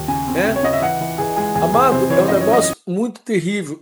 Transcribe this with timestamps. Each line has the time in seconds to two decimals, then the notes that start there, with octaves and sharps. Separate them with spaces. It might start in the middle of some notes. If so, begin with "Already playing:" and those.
Already playing: D#2
0.08 C#3 G#5
0.28 C4
0.45 C#3
0.56 C#5
0.63 C#3 D#5
0.73 E5
0.82 E3 F#5
1.01 E3
1.18 E3 G#4
1.36 G#3 G#4
1.55 E2 G#4
1.74 E3 G#4
1.92 C3 C5
2.10 E3 C#5
2.28 F#2 D#5
2.41 C#5
2.47 F#2
2.53 D#5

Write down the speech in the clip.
Né? Amado, é um negócio muito terrível.